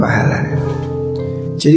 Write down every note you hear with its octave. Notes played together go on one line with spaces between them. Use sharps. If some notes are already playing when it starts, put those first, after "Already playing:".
Already playing: F2 C3 D#3 D4
G#4
F2 C3 D#3 A4
G#4
A4
G2 E3 C5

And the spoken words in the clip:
pahala. Jadi